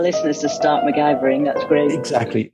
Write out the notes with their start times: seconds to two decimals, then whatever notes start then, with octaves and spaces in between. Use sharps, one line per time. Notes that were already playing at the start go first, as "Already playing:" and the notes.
Already playing: E2 C#3 F#3 A#3 D#4
0.13 D#5
0.45 C2 A#2 G3 B3 E5
0.61 E5
0.77 F5
0.92 F#5
1.09 E5
1.24 D5
1.40 C#5
1.56 C5
1.71 G2 D3 F3 A#3 D4 B4